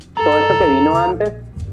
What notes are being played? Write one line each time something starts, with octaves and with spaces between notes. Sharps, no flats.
A4 A#5